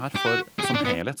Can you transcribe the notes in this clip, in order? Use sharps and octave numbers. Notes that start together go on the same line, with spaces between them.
G4
F#4
G#4
G4
D4
B3